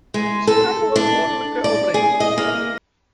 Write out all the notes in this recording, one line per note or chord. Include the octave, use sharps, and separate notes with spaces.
G#3
A4
D4
D5
G#4
D#5
A#3